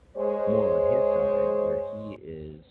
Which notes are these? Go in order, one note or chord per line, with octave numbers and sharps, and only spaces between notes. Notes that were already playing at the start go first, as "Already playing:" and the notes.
G#3 C5 C#5